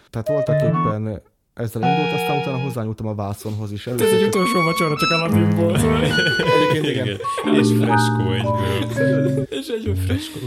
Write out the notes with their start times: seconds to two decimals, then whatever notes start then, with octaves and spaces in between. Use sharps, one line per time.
0.26 D#5
0.47 D3 D#5 A6
0.62 E3 A4
0.74 B3 C#6
1.83 F3 A#4 F#5 G#5
4.01 A4
4.36 C#6
4.98 E6
5.29 G#2
5.76 D#2
6.12 F#6
6.44 B4
7.24 C#6
7.44 A3 D4 D#4 F#4 G4
7.58 A#2
7.89 G#5 A#5 D#6 F#6 G6
8.44 D5 B5
8.96 C#3 C4 C#5 G#6
9.86 F#2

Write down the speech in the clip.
Tehát voltak éppen ezzel indult, aztán utána hozzányúltam a vászonhoz is. Először Ez egy csak... utolsó vacsora, csak Aladdinból. Szóval. Egyébként igen. igen. És freskó egyből. És egy freskó.